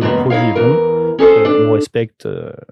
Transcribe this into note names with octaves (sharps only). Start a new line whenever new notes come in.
E2 G2 C#3 G#3 A#3 B3
D#4 E4 A#4 C#5 F5
E2 E3 A#4
C#4 G#4 A4 C5
D4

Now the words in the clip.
le produit est bon. On respecte